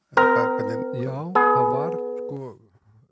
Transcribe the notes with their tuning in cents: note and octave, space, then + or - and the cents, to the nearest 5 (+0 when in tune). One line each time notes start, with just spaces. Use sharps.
C4 -40 A#4 +0
B3 +0 G#4 +30